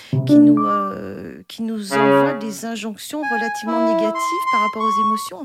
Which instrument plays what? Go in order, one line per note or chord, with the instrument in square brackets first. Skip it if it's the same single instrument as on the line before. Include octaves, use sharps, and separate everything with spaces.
[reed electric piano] C3
D4
D6
[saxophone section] C#3
[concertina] G#5
E4
C6
C6
C#6